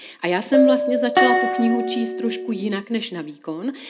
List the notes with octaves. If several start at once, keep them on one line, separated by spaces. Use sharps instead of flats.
D5
F#4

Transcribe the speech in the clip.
A já jsem vlastně začala tu knihu číst trošku jinak než na výkon